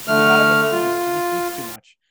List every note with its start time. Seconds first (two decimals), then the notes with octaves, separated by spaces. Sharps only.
0.08 D3 A3 F6
0.72 F4